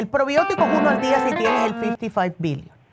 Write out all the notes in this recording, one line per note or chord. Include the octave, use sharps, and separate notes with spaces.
G4
G3 A3 A#3 F#4 C5
B3 C4 A4
D#4 F4
E4 G#4 A4 C5 C#5
A#3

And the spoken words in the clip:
El probiótico es uno al día si tienes el 55 billion,